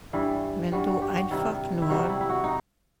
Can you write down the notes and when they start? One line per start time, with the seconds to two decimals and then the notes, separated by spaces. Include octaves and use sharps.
0.13 G2 E3 G3 E4
0.72 G2 E3 G3 F#4
0.87 F#4
1.02 G4
1.16 F#4
1.31 C3 D#3 G3 E4
1.82 E4
1.89 C3 D#3 G3 F#4
2.10 E4
2.21 E4
2.29 F#4
2.44 D#4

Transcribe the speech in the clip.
wenn du einfach nur